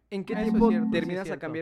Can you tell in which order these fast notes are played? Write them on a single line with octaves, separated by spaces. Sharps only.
C4 F#3 A3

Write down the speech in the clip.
¿En qué Eso tiempo cierto, sí es terminas a